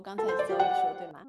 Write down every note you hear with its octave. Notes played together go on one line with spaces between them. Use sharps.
A4
C5
D5
G4
F#5